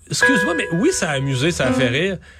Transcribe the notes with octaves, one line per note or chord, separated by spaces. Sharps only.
B4 G#6
B3 C4